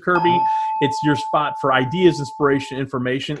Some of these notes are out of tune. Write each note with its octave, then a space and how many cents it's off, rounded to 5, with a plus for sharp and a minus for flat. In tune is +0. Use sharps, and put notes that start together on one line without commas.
A5 -10